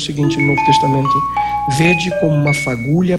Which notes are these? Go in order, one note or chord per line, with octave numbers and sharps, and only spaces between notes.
E4
C#7
A5
C#6
G#5
D#7
D5
C#7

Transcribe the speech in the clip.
seguinte no Novo Testamento: Vede como uma fagulha